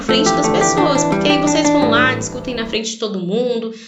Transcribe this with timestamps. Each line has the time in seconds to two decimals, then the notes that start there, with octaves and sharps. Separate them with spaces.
0.08 F3 A3
0.26 E3 G4
0.43 D3 A3
0.61 E3 G4
0.78 E3 D4
0.95 E3 D4
1.12 G3
1.30 G4
1.47 D4
1.65 D4
1.81 A2 G3